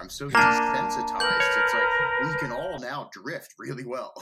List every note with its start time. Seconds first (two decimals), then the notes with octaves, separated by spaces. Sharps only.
0.35 A#3 D4 A5 A#5
1.20 A#4 B4 G6 F#7
1.40 C#5